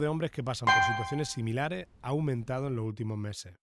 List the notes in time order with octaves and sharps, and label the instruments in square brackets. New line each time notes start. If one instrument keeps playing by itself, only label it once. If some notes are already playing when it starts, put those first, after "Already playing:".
[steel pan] G5 C6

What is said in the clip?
de hombres que pasan por situaciones similares ha aumentado en los últimos meses.